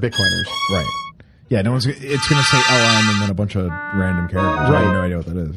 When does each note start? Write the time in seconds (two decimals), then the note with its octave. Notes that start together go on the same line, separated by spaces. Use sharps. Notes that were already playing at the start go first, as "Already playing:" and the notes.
0.14 G#6
0.49 C#6
2.05 A5 D6 D#6 F6 G6 B6
3.69 D4
4.36 D2 D#4 C#5 D#6
4.57 F#5
4.72 C5